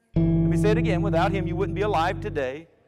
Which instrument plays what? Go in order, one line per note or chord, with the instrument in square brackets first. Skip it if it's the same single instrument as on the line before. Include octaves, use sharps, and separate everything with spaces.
[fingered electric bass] G1 E3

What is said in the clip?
Let me say it again. Without him, you wouldn't be alive today.